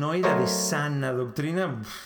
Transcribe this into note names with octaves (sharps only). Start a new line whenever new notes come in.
F#3 A3 A#4 C5 C#5 D#5